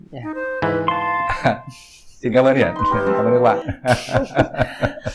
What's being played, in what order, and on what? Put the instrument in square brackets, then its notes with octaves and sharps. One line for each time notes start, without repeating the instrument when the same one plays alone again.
[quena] D#4
C5
[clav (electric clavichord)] G#2 E3 [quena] B4
[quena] F5 [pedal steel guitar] A5 C6
[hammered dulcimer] D#4
B4 C6
G4 A#4 B4
E3 A3 C4